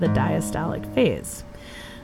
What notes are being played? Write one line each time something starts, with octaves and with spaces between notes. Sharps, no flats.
G#2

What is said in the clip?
the diastolic phase.